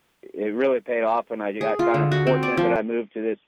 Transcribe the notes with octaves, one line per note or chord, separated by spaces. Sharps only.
G#4
F4
D3
F#4
C4
D5
F3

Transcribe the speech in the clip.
it really paid off and I got kind of fortunate that I moved to this,